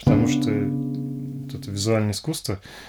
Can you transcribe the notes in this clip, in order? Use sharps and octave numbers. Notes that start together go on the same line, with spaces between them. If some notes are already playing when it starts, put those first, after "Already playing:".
C#3 B3 D4